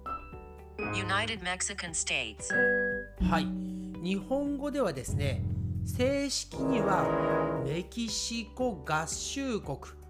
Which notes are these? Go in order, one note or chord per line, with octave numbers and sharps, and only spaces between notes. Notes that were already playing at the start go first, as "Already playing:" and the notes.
E6
G#2 G#3 D#7
G3 B3 G#6
F#3 D#4
F1 G#2 G3
A#2 D#3 E3 G#3 C#4 A#4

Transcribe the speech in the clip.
United Mexican States, はい。日本語ではですね、正式にはメキシコ合衆国